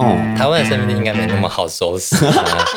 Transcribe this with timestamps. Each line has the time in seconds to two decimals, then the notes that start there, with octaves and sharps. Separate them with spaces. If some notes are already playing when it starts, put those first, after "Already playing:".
Already playing: A2
0.58 A2
0.69 G#2
1.14 A2
1.29 G#2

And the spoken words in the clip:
哦台湾的生命力应该没那么好收拾、啊。